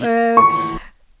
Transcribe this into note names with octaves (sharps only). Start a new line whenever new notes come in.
C#6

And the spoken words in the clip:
Е,